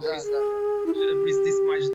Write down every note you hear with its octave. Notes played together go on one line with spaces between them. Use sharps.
A#4
G#4
E4
G4